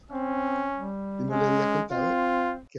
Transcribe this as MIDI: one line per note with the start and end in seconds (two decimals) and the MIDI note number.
0.11 0.66 60
0.11 0.90 61
0.75 1.27 55
1.31 1.84 56
1.31 1.82 61
1.92 2.60 60
1.92 2.54 65